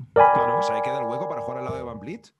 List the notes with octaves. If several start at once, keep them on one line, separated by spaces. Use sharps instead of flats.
A#4 D5 G5 G#5 B5